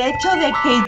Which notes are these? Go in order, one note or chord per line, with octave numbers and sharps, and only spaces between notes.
A5 B6
F#6 G7
C#7 F7
A#5 C6 D6 E6 B6
D6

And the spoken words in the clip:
hecho de que